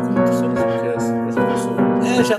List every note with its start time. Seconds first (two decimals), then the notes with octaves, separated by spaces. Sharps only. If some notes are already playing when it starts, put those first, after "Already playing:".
Already playing: B2 F#3 A#3
0.16 B2 F#3 A#3 C#5
0.56 A#2 A#3 C#5
0.97 A#2 A#3
1.37 B2 G3 A#3 B4
1.77 B2 G3 A#3
2.17 B2 B4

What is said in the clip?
como nutricionista, porque essa, pessoa não. É, já